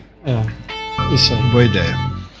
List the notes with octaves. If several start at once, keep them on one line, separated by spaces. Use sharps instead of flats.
A4
F#1 C3 D6 E6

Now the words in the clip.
É, isso aí. Boa ideia.